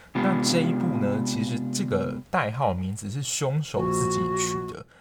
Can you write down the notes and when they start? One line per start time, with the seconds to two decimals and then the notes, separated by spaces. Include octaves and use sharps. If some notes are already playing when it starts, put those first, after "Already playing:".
0.15 C3 G#3 B3 D4 F4 G4
3.76 A#1 F#4